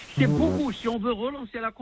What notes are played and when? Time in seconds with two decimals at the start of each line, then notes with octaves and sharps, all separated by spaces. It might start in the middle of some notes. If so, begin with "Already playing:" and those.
0.17 C#3
0.27 D3
0.37 E2
0.47 F#2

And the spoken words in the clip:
C'est beaucoup. Si on veut relancer la,